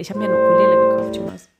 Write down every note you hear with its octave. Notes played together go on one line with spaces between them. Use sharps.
A2 G3 C5